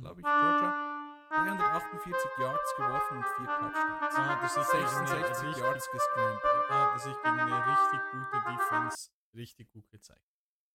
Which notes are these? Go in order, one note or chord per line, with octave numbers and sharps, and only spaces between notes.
D4
D#4
G#4
C5
C5
D5
C5
G#4
G#4
G4
D4
D#4
D4
D#4
F4
F4
D5
C5
G#4
G4
F4
C5
C5
D5
C5
D5
G#4
D#4
D#4
G4
G4
G#4
F4
G4
D#4